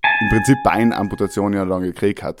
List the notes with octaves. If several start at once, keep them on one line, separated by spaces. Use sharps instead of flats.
G#5 A5